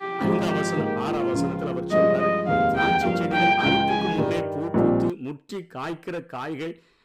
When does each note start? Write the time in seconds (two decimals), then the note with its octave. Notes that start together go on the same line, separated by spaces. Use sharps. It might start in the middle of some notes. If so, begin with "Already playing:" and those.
Already playing: G4
0.21 G#1 G#2 F3 G#3
0.49 G4
0.76 G#2 D#3 A#3
1.06 F4
1.33 C#2 C#3 F3
1.91 G2 F3 G#3 C#4 D#5
2.19 D#5
2.47 F1 D#2 D#3 G#3 C4 F5
2.76 G5
3.04 G2 F3 A#3 F5
3.32 G5
3.61 C#2 C#3 G#3 G5
3.90 G#5
4.18 G2 D#3 G3
4.74 A#1 A#2 G3 C4 D#4